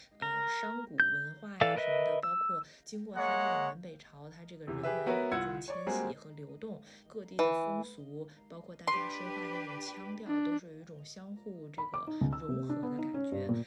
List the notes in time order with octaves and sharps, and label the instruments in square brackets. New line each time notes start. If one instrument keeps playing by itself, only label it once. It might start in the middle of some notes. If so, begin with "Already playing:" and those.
[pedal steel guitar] A#4
G6
E3 A4 D5 F5
A#4 B4 D#5 E5
E6
[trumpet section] G#3 A#3 C#5 F#5
[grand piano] E2 C3 E3
G4 G#4 B4 E5
B3 F#4 A#4 B4 C#5 E5
C2 F4 F#5 E6 G#6 C#7
C#5 D5 C#6
G3 G#3 A#3 C4 F#4 G#4
[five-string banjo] E3
[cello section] D4 G4 B4 [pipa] C6
[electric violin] D4
[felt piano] B5
D6
D#4
C#2
E6
C3
D4
B3
D#4
C#4
G2
A#2